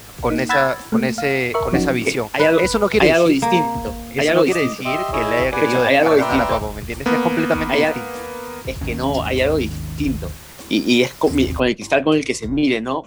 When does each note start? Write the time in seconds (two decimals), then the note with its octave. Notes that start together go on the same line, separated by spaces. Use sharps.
0.30 A#3 D#4
0.49 F#5 B5 E6 G#6 A6
0.92 A3 A#3
1.18 F5
1.54 A#4 E5 C#6
1.72 F3 F#3 C#4 D#4 F#4
2.39 B4
3.42 A#3
4.51 D#5 D6
4.85 G4 D#5 E5 C6
5.12 E4 G#4 C#5 D#5 E5
5.52 B3 D5 F#5 G#5
6.05 C#5 D5 E5 A5
6.21 B4 D5 E5 G5 A#5 C6
7.06 A#3 B3
8.81 G#1 D#2 D#3 C#4
11.27 D#2 C4